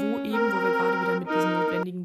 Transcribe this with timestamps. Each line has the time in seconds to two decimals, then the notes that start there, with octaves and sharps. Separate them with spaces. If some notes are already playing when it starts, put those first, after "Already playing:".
Already playing: C#4
0.33 C4 A#4
1.27 D#4 A#4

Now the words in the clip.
wo eben, wo wir gerade wieder mit diesen notwendigen